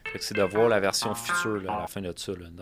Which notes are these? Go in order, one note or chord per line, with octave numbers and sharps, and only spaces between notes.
A4
C5
E3
A#2
F3
G#2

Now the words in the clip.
c'est de voir la version future à la fin de ça,